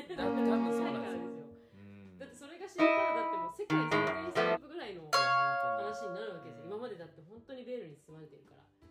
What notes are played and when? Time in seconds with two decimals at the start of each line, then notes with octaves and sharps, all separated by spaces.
0.16 A#3 C#4
2.78 D#4 E4 D#5
3.70 D#3
3.91 A2 D#3 G#3
4.07 F#2
4.35 F3 G3 A3 B3
5.13 C#5 F5